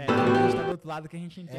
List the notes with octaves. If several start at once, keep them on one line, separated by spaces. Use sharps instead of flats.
A2 G3 B3 A4
G4
F#4
G4